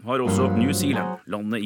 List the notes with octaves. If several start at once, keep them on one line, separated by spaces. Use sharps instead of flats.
G2 F3 F#3 A#3
F#3 F#4 G#4 C5